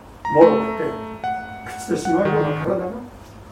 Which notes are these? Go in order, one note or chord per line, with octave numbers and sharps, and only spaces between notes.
A#5
A3
F#5
F#5
D#3